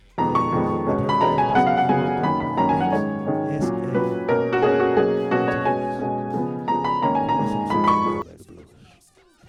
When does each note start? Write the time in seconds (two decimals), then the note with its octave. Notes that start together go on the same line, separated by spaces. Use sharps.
0.18 F2 D#3 G#3 B3 A#5
0.35 C#6
0.53 F2 D#3 G#3 B3
0.87 B2 G#3 C#4
1.09 B5
1.21 B2 G#3 C#4 A#5
1.38 G#5
1.50 G#5
1.55 C#3 F#3 B3 F#5
1.67 F5
1.78 F#5
1.89 C#3 F#3 B3 G#5
2.23 F#2 D#3 A#3 C#4 B5
2.40 B5
2.57 F#2 D#3 A#3 C#4 A#5
2.69 G#5
2.80 F#5
2.92 G#2 D#3 G#3 C#4 C#5
3.26 G#2 D#3 G#3 C#4
3.60 A#2 F#3 C#4
3.94 A#2 F#3 C#4 B4
4.29 B2 A#3 C#4 A#4
4.53 F#4
4.62 B2 A#3 C#4 G#4
4.80 F#4
4.97 B2 F#3 A#3 C#4 G#4
5.31 B2 F#3 A#3 C#4 F#4
5.48 C#5
5.65 B2 G#3 C#4 G#5
5.99 B2 G#3 C#4
6.34 C#3 F3 B3
6.68 C#3 F3 B3 A#5
6.84 B5
7.02 G#2 D#3 A#3 C#4 A#5
7.15 G#5
7.29 A#5
7.36 G#2 D#3 A#3 C#4
7.70 G#2 F3 G#3 B5
7.84 B5
7.88 C#6
8.05 F3 G#3